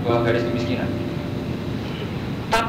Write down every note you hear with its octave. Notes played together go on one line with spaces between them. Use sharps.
G2 B2 C4 F4 D5 E6